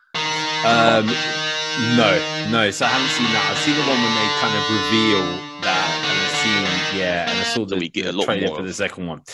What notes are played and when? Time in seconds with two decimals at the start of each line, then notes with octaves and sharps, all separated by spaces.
0.15 D#3
1.08 D#3
2.83 D3
2.94 D#3
3.25 D3
3.56 D#3
3.67 D3
3.78 B2
3.89 D3
5.63 F3
5.73 D#3
6.04 D3
6.34 D3
6.66 D#3
7.27 A#3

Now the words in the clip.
um, no, no. So I haven't seen that. I've seen the one when they kind of reveal that, Ah, and I've seen, yeah, and I saw So the, we get a lot trailer more for the second one.